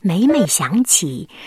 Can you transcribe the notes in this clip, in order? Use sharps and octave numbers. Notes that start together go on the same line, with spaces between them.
D4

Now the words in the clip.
每每想起